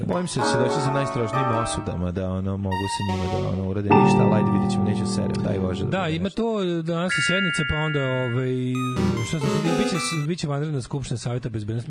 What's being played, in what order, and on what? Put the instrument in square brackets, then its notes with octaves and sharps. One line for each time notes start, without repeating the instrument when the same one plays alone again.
[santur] B5
G#3 A#3 C#4 D#4
F#4 A4
A3
G4 A4 D5 D#5
D#4 E5
[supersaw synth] A#5
F#3
[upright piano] D#1 D3 G4 A5 A#5 E7
[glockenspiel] F6 G#6 A6 B6 C#7 F7
[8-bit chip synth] D#6
F2 D#3 G3
C6
F#3 G#3 A4
B3 C4 G#4
D6 E6 B6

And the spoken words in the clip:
ono. Bojim se da će doći sa najstražnijim osudama da ono mogu sa njima da ono urade ništa, ali ajde vidjet ćemo, neću serem, daj Bože. Da, bude ima nešto. to danas je sednica, pa onda ovaj šta smo i biće biće vanredna skupština saveta bezbednosti.